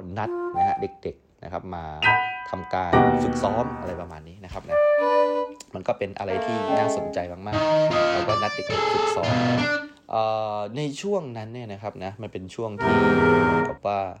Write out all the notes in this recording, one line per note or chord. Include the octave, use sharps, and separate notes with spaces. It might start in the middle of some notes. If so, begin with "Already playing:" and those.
F4
G5
F#5 B5 G6 B6 D#7 F7
D#2 B2 G4 F#5 D6 A#6
D5
D4 B4
A3 A#3
G#3 C#4 D#5
D#3
F4 D#5
D5
G#4 A4
B2 F4
D4
E2 G#2 C3 A#4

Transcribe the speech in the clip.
นัดนะฮะเด็กๆนะครับมาทำการฝึกซ้อมอะไรประมาณนี้นะครับนะมันก็เป็นอะไรที่น่าสนใจมากๆ เราก็นัดเด็ก ๆ ฝึกซ้อมในช่วงนั้นเนี่ยนะครับนะมันเป็นช่วงที่เหมือนกับว่า